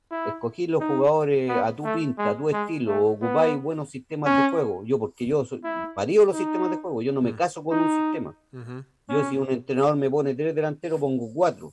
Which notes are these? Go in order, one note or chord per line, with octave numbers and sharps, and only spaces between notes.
E4
D#4
B3
A3
G#3
G#3
A3
B3
C#4
E4
D#4
D#4
C#4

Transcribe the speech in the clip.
escogís los jugadores a tu pinta, a tu estilo, ocupáis buenos sistemas de juego, yo porque yo soy, varío los sistemas de juego, yo no me caso con un sistema. Yo si un entrenador me pone tres delanteros, pongo cuatro.